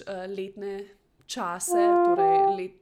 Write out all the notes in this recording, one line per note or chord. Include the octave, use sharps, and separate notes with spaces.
F4
G4